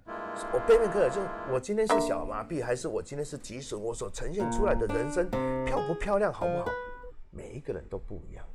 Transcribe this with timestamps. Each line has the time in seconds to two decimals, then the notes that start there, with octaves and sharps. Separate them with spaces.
0.07 G2 G#3 A#3 E4 F4
1.90 D3 A#3 E5
4.40 A#2
4.89 D4
5.33 C3
5.77 G#4
6.41 F3
6.66 B4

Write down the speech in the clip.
我背面刻的就是我今天是小麻痹，还是我今天是脊髓，我所呈现出来的人生漂不漂亮，好不好？每一个人都不一样。